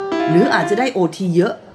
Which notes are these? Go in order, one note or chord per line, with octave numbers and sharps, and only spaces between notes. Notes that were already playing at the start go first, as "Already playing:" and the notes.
Already playing: G4
E4
F4
E4
F4
F4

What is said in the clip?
หรืออาจจะได้ OT เยอะ